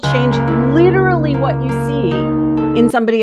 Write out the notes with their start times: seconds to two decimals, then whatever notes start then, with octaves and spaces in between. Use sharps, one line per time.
0.03 C#2
0.32 A#3
0.47 E4
1.34 A#3
1.69 A#3
2.11 D#4
2.57 A4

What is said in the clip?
change literally what you see in somebody